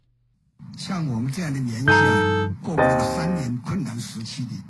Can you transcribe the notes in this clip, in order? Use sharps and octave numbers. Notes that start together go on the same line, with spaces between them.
G2 F3 D#4 A4 G#5 A#5 G6
D#2 C4 D#5 G5 A6